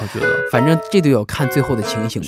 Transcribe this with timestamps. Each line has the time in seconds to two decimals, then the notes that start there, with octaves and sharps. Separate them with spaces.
0.22 G#4 B4 C#5
0.53 A4 D#5 E5 A#5
1.40 F#4 C5
1.82 A3 A#3 C4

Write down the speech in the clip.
我觉得，反正这都有看最后的情形了。